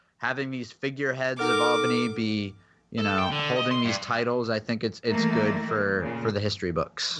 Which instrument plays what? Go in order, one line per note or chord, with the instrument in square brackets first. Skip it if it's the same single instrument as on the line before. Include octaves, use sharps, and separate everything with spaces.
[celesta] D#4 F#5 F6 [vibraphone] A4 [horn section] A#4 [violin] D6
[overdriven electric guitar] A4
G5
D3
D#5
C6
G2
[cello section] D#3 E3 G3 A3 A#3 A#4
A#2 C#3